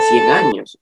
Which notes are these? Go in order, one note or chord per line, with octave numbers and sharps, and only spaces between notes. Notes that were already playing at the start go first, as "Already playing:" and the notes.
Already playing: A4